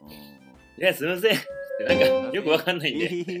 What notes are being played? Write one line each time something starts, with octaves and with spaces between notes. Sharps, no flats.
C#5
C5
C4 C5 G5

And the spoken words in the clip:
うんいや、すいませんってなんかよくわかんないんで。